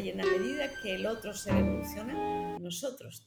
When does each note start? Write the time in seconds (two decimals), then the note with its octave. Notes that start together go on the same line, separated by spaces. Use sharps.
0.23 F#4 G4 G6
1.49 D#2 A2 G3 D4
2.07 F2 D#4 G#4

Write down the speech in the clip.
y en la medida que el otro ser evoluciona, nosotros